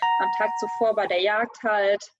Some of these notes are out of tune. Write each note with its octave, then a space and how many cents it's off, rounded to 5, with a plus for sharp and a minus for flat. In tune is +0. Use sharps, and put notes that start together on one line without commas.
F#5 +0 A#5 +0